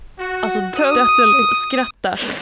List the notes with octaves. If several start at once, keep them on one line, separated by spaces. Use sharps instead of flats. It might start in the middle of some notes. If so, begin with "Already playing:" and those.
F#4
D#6